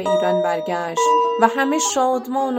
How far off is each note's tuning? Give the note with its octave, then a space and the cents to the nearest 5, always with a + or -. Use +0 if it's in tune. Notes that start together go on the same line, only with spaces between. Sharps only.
D#5 -15 A#5 +45
A#4 +0 B5 +0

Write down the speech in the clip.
ایران برگشت و همه شادمان